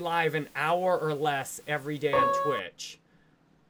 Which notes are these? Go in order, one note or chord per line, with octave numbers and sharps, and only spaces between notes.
C#5